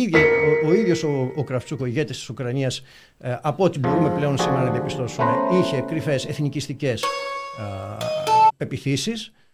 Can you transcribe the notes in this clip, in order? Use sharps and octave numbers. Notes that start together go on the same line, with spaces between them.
A#4 B6 C#7
F2 G#2 F3
D#2 D3 F3 F#4 G#4 D5
A3 B3 C#4 B4 C5 A#5
C#5
D#5
A4